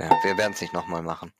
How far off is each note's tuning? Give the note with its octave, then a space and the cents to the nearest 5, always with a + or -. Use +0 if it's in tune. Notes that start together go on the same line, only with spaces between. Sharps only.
A#5 -45